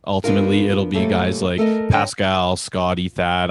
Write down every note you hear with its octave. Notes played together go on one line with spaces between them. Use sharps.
B3 D4 D#4 F4 A#4
D#2 A#2 G3 A3 A4
A3 A4 A#4 D#5
F#2 D3 D#5 G5